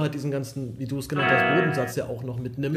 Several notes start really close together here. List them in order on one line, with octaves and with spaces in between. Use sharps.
F#3 E4 B3 A#3